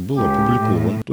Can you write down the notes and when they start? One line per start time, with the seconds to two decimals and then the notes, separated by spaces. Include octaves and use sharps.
0.18 C#2 G4
0.59 A2